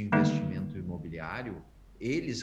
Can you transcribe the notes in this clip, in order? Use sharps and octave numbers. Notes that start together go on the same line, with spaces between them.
D3 D#3 G3 A3 A#3 D#4